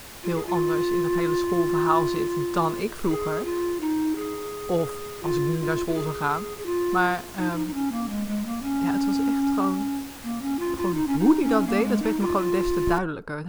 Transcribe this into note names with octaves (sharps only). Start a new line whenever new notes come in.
F4
G#4
F4
G#4
F4
D#4
G#4
F4
F4
F4
G#4
G#4
F4
D#4
F4
D#4
D#4
C#4
A#3
G#3
G#3
A#3
C#4
A#3
C#4
F4
F4
D#4
C#4
D#4
C#4
A#3
G#3
D#4
F4
F4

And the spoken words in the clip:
heel anders in dat hele schoolverhaal zit dan ik vroeger. Of als ik nu naar school zou gaan. Maar um, ja, het was echt gewoon, gewoon hoe hij dat deed, dat werd me gewoon des te duidelijker.